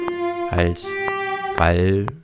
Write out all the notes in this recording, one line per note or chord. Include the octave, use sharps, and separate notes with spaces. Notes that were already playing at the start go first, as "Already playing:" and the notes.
Already playing: F4
G4